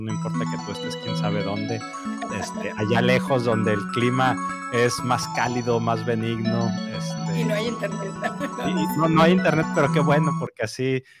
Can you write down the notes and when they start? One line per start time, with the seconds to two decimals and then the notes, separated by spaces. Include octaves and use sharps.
0.09 E3 B5
0.22 E6
0.34 B3 C#6
0.46 A5
0.58 E3 F#5
0.75 B4
0.83 B3
0.91 B4
1.03 B4
1.07 E3 C#5
1.24 B4
1.32 C#4
1.40 C#5
1.56 C#4 E5
1.69 F#5
1.81 C#4 E6
1.93 C#6
2.05 A3 E6
2.18 C#6
2.30 F#3 B5
2.42 B5
2.54 A3
2.78 F#3
3.03 F#3
3.28 C#4
3.52 F#3 E6
3.64 C#6
3.76 F#3
3.89 E6
4.00 C#4 C#6
4.13 C#6
4.25 C#4 E6
4.37 C#6
4.49 C#4 E6
4.62 E6
4.74 C#4 C#6
4.85 C#6
4.98 E3 E6
5.10 C#6
5.22 E3 A5
5.35 F#5
5.46 E3 A5
5.57 F#5
5.72 E3
5.96 A3
6.20 F#3
6.45 A3 E5
6.61 F#5
6.69 A3
6.78 C#5
6.93 E3 C#5
7.10 F#5
7.18 E3
7.26 A5
7.42 B3 B5
7.55 C#6
7.67 E3 C#6
7.79 E6
7.91 A3 B5
8.08 E6
8.16 F#3
8.24 E6
8.40 F#3 C#6
8.53 B5
8.65 F#3 B5
8.77 A5
8.89 B3 A5
9.05 A4
9.14 F#3
9.21 B4
9.38 B3 E5
9.50 F#5
9.62 F#3 A5
9.74 B5
9.86 E3 C#6
9.99 C#6
10.12 E3
10.24 C#6